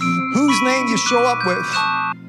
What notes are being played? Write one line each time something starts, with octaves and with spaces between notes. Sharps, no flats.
E6 D7
B5 C#6 B6 D7 D#7
D6 F#6 D#7
G6
A5 C#6 D#6 F#6 E7